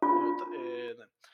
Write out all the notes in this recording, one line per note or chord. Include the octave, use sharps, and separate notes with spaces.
F4